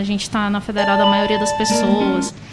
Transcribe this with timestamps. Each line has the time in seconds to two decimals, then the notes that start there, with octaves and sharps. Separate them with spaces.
0.78 D5 A5
1.04 B5
1.70 G#3 A#3 A#4
2.00 C#4 F4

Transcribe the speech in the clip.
a gente está na federal da maioria das pessoas.